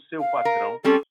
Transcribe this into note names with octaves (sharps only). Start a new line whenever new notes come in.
F5
A#4
G3 C4 C#4 A4